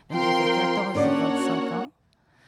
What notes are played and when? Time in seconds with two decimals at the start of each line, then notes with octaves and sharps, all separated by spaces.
0.14 F3 C4 F4 A#4 G5 C6
0.95 A#3 C#4 D4 F#4 C#5 D5 F#5